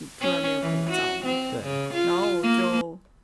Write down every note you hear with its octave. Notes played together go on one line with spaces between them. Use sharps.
C#4
E3
F#4
C4
C#3
F4
A#3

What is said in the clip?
突然没有口罩嘛，对，然后我就